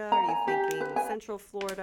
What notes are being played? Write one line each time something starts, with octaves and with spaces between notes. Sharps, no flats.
A#5
G#5
G4
B4
G#5